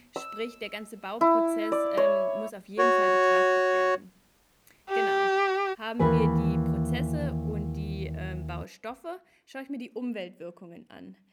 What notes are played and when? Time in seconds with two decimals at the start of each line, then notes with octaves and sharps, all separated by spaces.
0.16 E6
1.21 E4
1.72 D5
1.97 C#5
2.78 F#4 C#5
4.89 G4
5.99 D#2 E3 B4 G#5